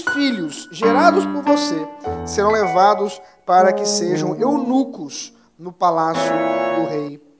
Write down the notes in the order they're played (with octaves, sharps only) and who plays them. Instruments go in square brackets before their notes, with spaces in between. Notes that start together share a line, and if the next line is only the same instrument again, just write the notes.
[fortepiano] F#6
G2
D4
[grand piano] E2 A4 F#5
B6
[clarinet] F#5
[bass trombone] G#3
D#3
A#3
[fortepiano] F2 E3 [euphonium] A#2 [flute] E4 [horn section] C#5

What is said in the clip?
filhos, gerados por você, serão levados para que sejam eunucos no palácio do rei